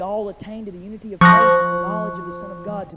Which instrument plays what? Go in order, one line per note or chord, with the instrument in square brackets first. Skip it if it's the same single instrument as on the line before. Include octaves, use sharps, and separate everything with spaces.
[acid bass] F3 [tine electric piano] C#6 F#6 A#6